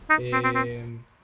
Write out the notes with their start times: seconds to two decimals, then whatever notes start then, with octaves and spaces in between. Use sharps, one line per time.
0.10 D#4
0.33 C4
0.44 C4
0.55 C4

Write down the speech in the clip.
Eh,